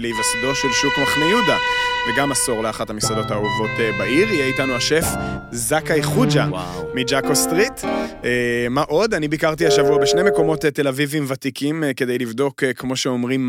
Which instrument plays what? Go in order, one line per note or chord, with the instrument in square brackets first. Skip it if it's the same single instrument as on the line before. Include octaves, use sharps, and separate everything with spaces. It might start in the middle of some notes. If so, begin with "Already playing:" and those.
[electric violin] B4 B5
[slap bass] A2 C3 [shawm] E5
[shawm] B5
C5
[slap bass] C2 F2 D3 [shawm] F5
[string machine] D3
[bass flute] A#4
[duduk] C4 [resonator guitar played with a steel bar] F4
[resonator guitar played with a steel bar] G3 D#4 [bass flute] A#3 [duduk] C#4
[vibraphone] G#4 D5 F5